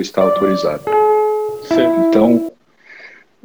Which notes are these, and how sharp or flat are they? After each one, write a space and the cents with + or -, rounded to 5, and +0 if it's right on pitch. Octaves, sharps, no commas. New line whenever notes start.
D5 -10
G#4 +45
E4 +0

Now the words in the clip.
está autorizada. Certo. Então,